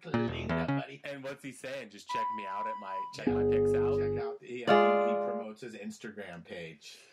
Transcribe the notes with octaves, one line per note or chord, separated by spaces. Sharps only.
A#2
E1
E2
C#3
B5
G1 B3 G#4
G#3 F4 D5